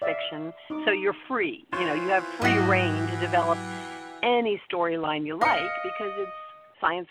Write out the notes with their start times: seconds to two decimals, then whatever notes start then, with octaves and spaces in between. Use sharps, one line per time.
0.02 D5 E5 F5
0.70 D#4 D6
1.73 E3 F4 C5 C#5
2.42 G#2 F#3 E4 F#4 G4 D#5
5.41 D#5 F5 A#6 C#7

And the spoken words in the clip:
fiction, so you're free. You know, you have free reign to develop any storyline you like because it's science